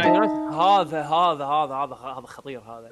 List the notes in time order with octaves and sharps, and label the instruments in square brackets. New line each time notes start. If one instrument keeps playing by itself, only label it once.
[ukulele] D#4 E5 A5